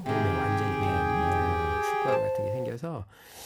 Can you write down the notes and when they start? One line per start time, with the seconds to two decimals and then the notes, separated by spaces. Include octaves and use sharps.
0.06 C3 D#3 G4 G#4 G5
2.08 C5 A5